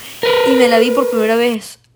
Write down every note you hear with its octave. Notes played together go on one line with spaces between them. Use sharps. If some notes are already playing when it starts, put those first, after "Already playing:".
A#4 B4